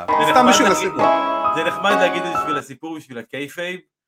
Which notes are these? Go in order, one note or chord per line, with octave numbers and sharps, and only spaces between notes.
D#3 G#3 D#4 B5
E6
D#6
E6
G#3 C#4 E4
D#6
G#3 C#4 F#4
E6